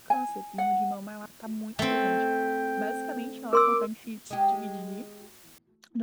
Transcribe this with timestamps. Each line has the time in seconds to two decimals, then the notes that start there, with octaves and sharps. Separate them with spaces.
0.10 G#5
0.58 F#5
1.79 A3 C4 G5
3.53 A#4 C6 D6 E6
4.30 G#3 G4